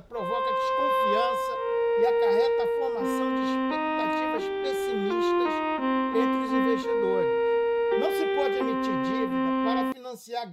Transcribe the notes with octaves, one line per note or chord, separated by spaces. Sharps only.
C5
A#4
C4
D#4
G4
F4
D#4
C4
C4
C4
A#4
G4
C4
C4